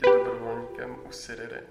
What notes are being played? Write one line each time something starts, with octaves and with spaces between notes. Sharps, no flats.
G4 B4